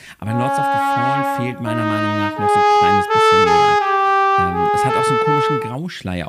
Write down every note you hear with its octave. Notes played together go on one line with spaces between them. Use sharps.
C#4
D#4
G#4
A4
G#4
G4
G#4
A4
A4